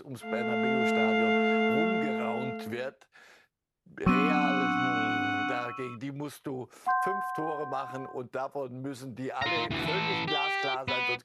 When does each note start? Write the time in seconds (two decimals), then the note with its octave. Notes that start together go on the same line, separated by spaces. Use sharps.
0.25 A3 F5
4.06 F#3 B3 C4 D4 F#5 C#6 E6 D#7
6.86 F#5 C6 G6
9.42 F4 A#5
9.70 D2 E3
9.85 E3 A4
10.28 G4
10.88 B3